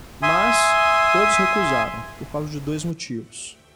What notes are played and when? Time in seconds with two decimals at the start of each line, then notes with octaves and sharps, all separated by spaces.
0.23 E5 G#5 C6 D#6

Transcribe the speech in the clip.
mas todos recusaram por causa de dois motivos.